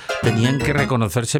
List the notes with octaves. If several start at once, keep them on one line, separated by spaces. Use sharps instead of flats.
G#4 C5 D5 E5 F5 F6
G#2 C3 G3 F#4 F5 D#7
A#2 B4 G#6
C2 A#2 E3 A#4 B6 E7
C#2 A2 G#3 F5 D#6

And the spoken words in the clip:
tenían que reconocerse